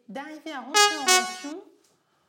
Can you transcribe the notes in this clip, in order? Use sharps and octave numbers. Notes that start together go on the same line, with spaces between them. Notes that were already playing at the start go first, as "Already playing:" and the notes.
G#4
F#4